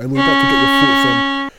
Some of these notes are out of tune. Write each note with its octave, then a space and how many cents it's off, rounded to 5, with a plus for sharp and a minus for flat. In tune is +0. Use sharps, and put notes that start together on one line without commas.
C#4 -5